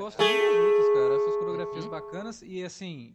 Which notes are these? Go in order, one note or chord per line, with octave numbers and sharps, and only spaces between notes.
A3 G#4